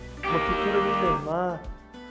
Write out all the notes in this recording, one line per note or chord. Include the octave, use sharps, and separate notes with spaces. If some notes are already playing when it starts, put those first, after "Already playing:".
A#3 G4